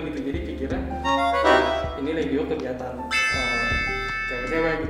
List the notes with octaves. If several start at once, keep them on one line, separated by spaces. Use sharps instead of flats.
C#4 A#5
F5
B4 C#5
D#4 E4 F#4 G4 B4 E5
E5
E6 G6 A6 C7 C#7 E7